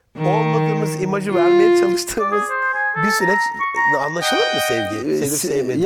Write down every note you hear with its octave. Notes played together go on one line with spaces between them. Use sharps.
D#3
F4
D5
G#4
C5
G#5
A4
A#5
C#6
A#5
D#5 F#5 G5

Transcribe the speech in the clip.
olmadığımız imajı vermeye çalıştığımız bir süreç anlaşılır mı sevgi? Sevip Se- sevmediği.